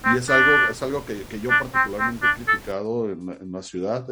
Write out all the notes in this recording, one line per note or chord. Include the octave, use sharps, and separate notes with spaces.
C4
D4
D4
C4
C4
D4
A4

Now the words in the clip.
Y es algo, es algo que, que yo particularmente he criticado en, en la ciudad,